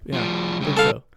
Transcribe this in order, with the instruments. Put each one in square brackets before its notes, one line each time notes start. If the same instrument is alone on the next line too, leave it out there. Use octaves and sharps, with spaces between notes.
[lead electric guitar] F3 G3
C#3 G3
[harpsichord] A4 F5